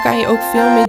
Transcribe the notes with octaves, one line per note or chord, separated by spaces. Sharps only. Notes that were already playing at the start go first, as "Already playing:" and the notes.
Already playing: A5 C6
C4
F4
F4 G5 A#5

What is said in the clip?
kan je ook veel meer